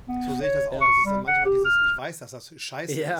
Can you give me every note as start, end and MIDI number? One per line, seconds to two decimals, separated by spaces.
0.08 0.38 59
0.42 0.66 73
0.81 1.02 85
1.05 1.19 55
1.27 1.43 78
1.45 1.62 67
1.65 1.93 89